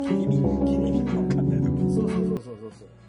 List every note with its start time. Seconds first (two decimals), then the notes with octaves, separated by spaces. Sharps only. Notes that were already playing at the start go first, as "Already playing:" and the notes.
Already playing: C#4
0.10 G3
0.27 C#3
0.44 C#2
0.61 C#4
0.78 G3
0.95 B3
1.12 F#3
1.29 C#3
1.46 E2
1.62 B3
1.79 F#3
1.96 A3
2.13 F#3